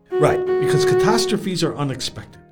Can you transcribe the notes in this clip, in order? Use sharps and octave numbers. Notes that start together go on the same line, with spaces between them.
F#4
F#4